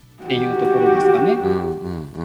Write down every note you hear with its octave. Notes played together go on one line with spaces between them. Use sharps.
F#4 G4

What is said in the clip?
っていうところですかね。